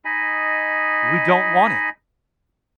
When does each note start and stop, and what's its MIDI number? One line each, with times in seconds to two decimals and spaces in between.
0.05 1.90 63
0.05 1.90 75
0.05 1.90 80
0.05 1.90 83